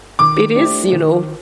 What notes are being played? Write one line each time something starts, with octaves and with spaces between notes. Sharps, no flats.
D#3 D6
A3 D4 G4 C5
D#3